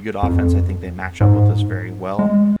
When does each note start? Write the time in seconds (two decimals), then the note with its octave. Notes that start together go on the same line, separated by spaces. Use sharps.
0.23 F2
1.21 G#2
2.19 G#3